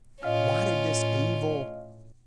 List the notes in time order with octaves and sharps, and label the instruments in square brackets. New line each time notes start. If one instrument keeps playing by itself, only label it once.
[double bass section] A2 [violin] C#4 F4 [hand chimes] D#5 F5 F6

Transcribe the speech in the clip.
why did this evil